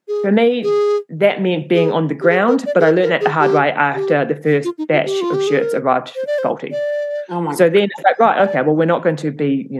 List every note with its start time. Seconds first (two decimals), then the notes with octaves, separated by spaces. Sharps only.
0.08 G#4
0.63 G#4
1.74 G#4
2.21 G4
2.29 G#4
2.48 A#4
2.66 D5
2.79 G#4
2.84 A#4
3.02 A#4
3.21 G#4
3.40 G4
3.95 G4
4.64 F4
4.78 D#4
4.92 F4
5.05 G4
5.21 F4
5.34 G4
5.47 G#4
5.60 A#4
6.16 C5
6.27 D5
6.38 C5
6.71 D5
8.37 D5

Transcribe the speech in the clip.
for me, that meant being on the ground, but I learned that the hard way after the first batch of shirts arrived faulty. oh my So then it's like, right, okay, well, we're not going to be, you